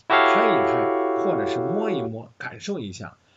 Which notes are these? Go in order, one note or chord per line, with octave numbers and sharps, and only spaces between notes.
E4 F#4 G4 A4 C#5 F5